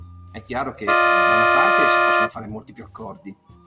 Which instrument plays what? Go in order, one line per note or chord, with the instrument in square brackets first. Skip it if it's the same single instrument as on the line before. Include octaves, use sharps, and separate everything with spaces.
[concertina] F4 D5 D#5